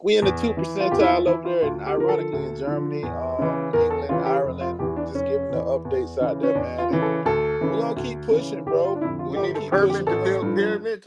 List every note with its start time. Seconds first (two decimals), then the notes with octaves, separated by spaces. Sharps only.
0.22 E2
0.57 E3
0.80 F4
0.91 E2 G4
1.00 E4
1.09 F4
1.26 E3 E4
1.45 F4
1.62 D2 F4
1.86 G4
1.98 D3 F3 A#4
2.09 A4
2.33 D2
2.67 D3 F3
3.03 E2
3.39 C#3 E3
3.73 E2 A#4
3.90 A4
4.09 C#3 E3 F4
4.26 G4
4.44 F1
4.61 F4
4.79 E2 E3 G4
4.96 D4
5.14 F1 C#4
5.50 E2 E3
5.85 E2
6.20 C#3 E3
6.43 C#4
6.55 E2 D4
6.78 F4
6.90 C#3 E3
7.02 A4
7.25 D2 A4
7.61 C#3 E3
7.96 D2
8.31 C#3 E3
8.66 G1 G4
8.84 F4
8.95 D4
9.01 F2 D3 E4
9.19 F4
9.36 G1 G4
9.55 A4
9.72 F2 D3 G4
9.90 G4
10.07 A1 A4
10.42 G2 F3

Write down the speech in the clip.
we in the two percentile over there, and ironically in Germany, um, England, Ireland, just giving the updates out there, man. And we're gonna keep pushing, bro. We're We gonna need a keep pushing. permit to We're gonna. build pyramids